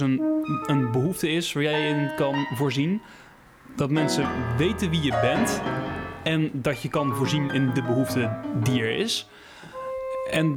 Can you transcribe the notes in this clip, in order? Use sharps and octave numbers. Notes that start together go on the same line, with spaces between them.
D#4
D#6
A4
D#4 A5
A#5 B5
F#3 B3 E4
E1 D6
C#5 D#5 F5 F#5
D1 B1 C#3 G#3 A#3 C#5
D1 C3 D#3 G7
F1
D7
C#6
C#3
F3
G6
E3
D#5
G#1
E5
D4
G#2
C5